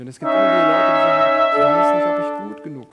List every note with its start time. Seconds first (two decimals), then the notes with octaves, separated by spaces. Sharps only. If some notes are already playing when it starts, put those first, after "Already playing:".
0.24 C#4 D#4 E5
1.54 D4 A4